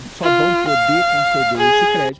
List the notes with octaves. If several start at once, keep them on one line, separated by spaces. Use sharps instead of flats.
F4
F5
G#4